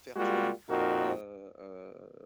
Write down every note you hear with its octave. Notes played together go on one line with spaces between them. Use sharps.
G3 G#3 A#3 F4 F#4
F2 A#2 D#4 F#4 A#4